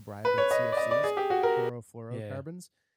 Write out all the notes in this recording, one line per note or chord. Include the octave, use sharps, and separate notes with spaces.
B4
C#5
D#5
D5
D#5
D5
G#4
G4
F#4
A#4